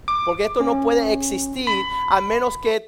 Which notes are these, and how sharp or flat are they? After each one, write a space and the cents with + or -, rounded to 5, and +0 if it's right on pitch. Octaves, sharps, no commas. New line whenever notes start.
D6 +20
C#4 -20
B5 +20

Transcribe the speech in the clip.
Porque esto no puede existir a menos que